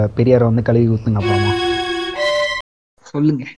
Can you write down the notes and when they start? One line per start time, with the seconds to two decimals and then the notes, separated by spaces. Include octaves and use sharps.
1.21 F4 F#4 G#6
2.17 D5 C6 B6